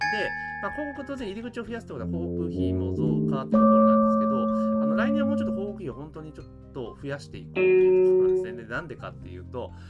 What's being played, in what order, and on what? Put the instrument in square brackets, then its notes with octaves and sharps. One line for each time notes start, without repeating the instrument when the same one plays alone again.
[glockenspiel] G#5 G#6 A6 C#7
[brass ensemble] F2
F#2
D#3 A3 D4 G4
[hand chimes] A3 C#5 D6
[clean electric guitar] F#3